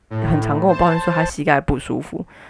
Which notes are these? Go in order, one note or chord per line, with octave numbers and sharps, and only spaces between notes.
A2
C5 A5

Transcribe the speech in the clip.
很常跟我抱怨说他膝盖不舒服。